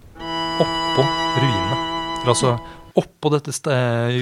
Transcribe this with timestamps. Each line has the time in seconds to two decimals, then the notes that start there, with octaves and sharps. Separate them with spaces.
0.20 E3 B5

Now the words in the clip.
oppå ruinene. Eller altså oppå dette jordsteinraset.